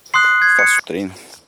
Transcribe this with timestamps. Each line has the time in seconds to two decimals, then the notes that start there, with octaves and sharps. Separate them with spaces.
0.14 C6 D#6 F#6 C7
0.42 G#6
0.59 C#7